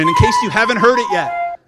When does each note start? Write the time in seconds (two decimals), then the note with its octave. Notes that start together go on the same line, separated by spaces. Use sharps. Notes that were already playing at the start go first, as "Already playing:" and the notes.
0.04 C6
0.14 B5
0.22 A5
0.32 B5
0.65 C6
0.80 C6
0.95 B5
1.10 G#5
1.25 F5